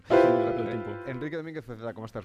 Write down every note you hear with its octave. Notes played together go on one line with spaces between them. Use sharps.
E4 F4 G4 B4 C5